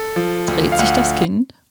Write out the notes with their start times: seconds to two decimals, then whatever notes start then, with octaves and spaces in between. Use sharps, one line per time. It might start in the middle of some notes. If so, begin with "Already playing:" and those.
Already playing: A4
0.16 F3
0.48 D2
0.72 F5
0.79 D2 F#5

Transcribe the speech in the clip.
dreht sich das Kind.